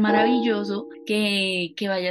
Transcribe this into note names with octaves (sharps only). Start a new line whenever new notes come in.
D4 E4 F4 A#4 D5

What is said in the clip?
maravilloso que, que vaya